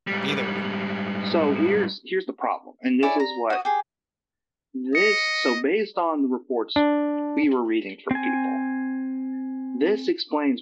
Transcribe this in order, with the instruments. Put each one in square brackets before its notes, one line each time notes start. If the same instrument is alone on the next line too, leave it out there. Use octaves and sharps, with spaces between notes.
[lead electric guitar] G#2 G3
[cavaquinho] E4 C#5 D5 G#5
A#5
F#4 D#6
G4 G#4
[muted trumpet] D#5 [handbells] C#7
[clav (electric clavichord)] D4
[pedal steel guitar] C4 G#5